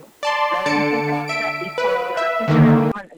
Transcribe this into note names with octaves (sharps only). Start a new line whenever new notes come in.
D5 A5 C6
D3 A5 C#7 D7
E5 D7
B4
E5
D3 D#3 A#3